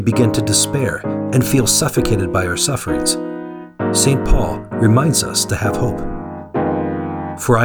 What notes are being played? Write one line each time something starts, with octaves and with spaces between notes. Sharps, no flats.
G#2 D#3 G#3 C#4 G#4
G#2 D#3 G#3 C#4 G#4
F3 B3 D#4
F3 B3 D#4
G#2 F#3 A#3
G#2 F#3 A#3
F2 D#3 G#3 B3 F4
F2 D#3 G#3 B3 F4